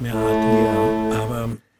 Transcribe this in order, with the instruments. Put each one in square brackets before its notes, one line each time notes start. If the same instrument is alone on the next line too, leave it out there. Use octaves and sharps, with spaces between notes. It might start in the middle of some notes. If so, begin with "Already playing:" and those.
[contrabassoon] A2 [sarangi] A3